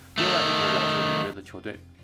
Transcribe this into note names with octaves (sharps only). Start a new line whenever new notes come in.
D#3 A3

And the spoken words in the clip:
另外一支来自纽约的球队，